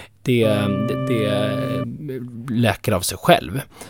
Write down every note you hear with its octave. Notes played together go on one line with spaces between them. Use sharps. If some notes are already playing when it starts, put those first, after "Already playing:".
C3 D5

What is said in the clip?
det, det, det läker av sig själv.